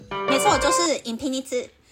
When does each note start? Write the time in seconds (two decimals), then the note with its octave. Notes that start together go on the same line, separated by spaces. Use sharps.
0.11 G3
0.28 F#2 D5
0.45 D#3 C5
0.62 C5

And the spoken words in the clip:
没错，就是 Infinity。